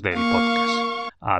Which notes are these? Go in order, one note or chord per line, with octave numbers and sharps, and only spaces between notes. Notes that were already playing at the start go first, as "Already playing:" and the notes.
A#3 F5 C#6